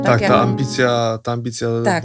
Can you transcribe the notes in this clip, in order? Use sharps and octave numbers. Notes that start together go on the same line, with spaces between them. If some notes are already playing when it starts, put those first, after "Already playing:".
Already playing: B2 A3 C#4
B2 G#3 A3 D4